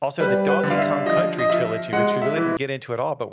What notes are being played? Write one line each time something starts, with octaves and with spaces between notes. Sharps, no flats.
G3 B4
B4
D3
F5
E5
F3 D#5
D#5
F3 E5
G#3 F#5
E5
E3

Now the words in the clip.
Also, the Donkey Kong Country trilogy, which we really didn't get into at all, but